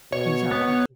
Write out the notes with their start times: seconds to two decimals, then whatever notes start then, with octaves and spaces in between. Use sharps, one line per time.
0.12 B2 C#5
0.51 B3